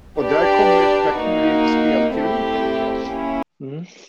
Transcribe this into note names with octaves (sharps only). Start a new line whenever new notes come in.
D4 G4 B4 D5
A#3 D#4 F#4
A3 C4 E4 G4
A#3 C#4 E4